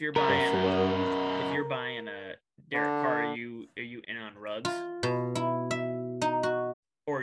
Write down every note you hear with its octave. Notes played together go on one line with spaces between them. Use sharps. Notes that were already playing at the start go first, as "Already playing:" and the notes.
F#2 B3 A#4
D3
F4
B2
E4
E5
D#4
F#4